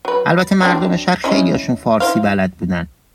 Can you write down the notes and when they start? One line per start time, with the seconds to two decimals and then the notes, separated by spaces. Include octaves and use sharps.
0.05 F#3 B4
0.63 F#3 C4 D4
1.24 C#4 E4 D#5
2.00 E4 C5 F5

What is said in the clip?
البته مردم شهر خیلیاشون فارسی بلد بودن.